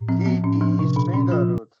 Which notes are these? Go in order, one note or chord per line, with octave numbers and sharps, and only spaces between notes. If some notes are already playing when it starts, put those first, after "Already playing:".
Already playing: A2
F3 C4
F3 B3
A2 C#4
F3 D4
C3
A#2 D4
A#2 C#4
F3 F4